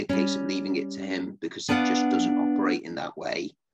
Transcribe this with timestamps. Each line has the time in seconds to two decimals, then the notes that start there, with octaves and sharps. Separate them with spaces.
0.09 G3 C#4
1.68 B3 D4 B4 F5 F#5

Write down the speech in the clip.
a case of leaving it to him because he just doesn't operate in that way